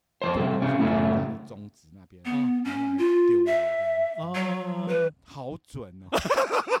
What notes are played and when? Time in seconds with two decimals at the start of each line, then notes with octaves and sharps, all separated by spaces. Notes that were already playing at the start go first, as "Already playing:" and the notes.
0.22 F2 E3 C5
0.37 C3 G3 A4
0.62 C3 C#4
0.79 F#2 A2 C#3 A3
2.25 B3
2.65 C#4
2.98 F4
3.46 E5
4.35 F#3
4.88 B4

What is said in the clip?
吐口水在他的中指那边，哦，然后来丢我这样子，哦，好准哦。